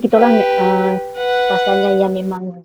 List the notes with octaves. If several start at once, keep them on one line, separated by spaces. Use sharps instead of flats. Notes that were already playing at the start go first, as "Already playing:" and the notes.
G4 B4
B4 F#5